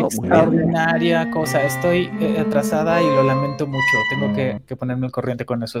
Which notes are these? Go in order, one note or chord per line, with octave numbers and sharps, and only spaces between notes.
F1
A#3
C3 G4
G#3 A3
C#3 C5
B5
G#2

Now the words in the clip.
Extraordinaria cosa. Estoy eh, atrasada y lo lamento mucho. Tengo que, ponerme al corriente con eso.